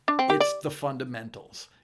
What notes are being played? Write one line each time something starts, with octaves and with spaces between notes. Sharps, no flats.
D4
C4
G4
D5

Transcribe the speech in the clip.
it's the fundamentals.